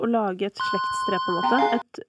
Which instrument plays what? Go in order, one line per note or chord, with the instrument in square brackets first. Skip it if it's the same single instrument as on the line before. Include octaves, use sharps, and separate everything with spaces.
[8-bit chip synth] C6 F#6
[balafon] B3 G5 A#5
[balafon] G#4 G#5 A#5 [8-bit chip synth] F5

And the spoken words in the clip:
å lage et slektstre, på en måte. Et